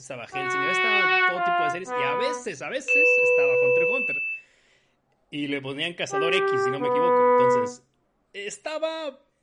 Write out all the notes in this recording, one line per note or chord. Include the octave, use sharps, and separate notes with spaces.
F#4
F4
B3
B4 E7
G4
B3